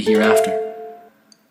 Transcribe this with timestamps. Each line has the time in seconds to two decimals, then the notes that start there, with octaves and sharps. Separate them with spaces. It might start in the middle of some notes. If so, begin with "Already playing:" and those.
0.06 A4
0.15 F#4
0.23 F5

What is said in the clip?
hereafter.